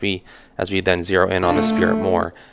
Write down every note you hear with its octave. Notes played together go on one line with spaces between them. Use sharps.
F4
D4
A3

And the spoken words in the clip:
we as we then zero in on the Spirit more.